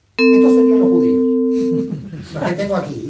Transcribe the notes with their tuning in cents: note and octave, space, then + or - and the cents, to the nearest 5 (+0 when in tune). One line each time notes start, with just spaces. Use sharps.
C4 -30 A4 +45